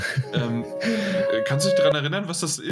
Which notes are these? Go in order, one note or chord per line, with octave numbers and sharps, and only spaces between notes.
F#3 D#4 G#4
C#5
C#5
C#5